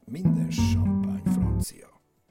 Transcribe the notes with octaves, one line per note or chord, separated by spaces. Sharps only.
E3 A3 B3
G#1 F#2 A#3
G3
F#3 A#3 B3
C2 G#2 F3